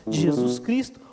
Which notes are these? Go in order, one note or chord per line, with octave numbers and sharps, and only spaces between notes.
A2
G2
D3
B2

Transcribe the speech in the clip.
de Jesus Cristo.